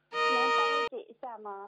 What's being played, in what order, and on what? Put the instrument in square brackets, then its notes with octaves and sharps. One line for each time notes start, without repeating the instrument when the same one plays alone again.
[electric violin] A#4 D#5